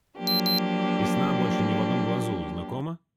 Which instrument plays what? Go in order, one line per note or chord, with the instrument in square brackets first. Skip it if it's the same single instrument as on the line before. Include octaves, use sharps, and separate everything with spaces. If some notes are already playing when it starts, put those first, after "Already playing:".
[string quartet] F3 F#3 A#3 D4 G4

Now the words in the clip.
И сна больше ни в одном глазу, знакомо?